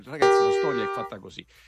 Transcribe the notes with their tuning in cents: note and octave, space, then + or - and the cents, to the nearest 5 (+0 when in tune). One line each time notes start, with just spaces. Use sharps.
G4 +0 A#4 +25